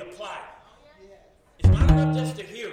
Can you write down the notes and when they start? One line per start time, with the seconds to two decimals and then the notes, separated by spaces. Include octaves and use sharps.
1.64 F#2
1.72 D3
1.80 E2
1.89 D#3